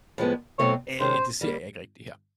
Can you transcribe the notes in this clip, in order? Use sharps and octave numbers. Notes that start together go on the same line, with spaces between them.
A2 F3 G#3 B3
B2 F#3 A3 C4 E4 C#5
C3 D#3 G#3 C#4 C5
G3 A#3